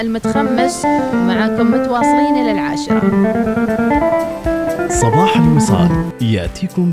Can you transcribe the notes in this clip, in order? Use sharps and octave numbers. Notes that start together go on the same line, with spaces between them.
A3
A3
C4
F4
D4
C4
A#3
A3
A#3
C4
D4
A3
G3
G3
A3
A#3
A3
A#3
A3
A#3
D4
E4
E4
E4
E4
F4
F4
A#4
A4
A#3
A3
G3
F3
E3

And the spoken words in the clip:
المتخمس. ومعاكم متواصلين إلى العاشرة. صباح الوصال يأتيكم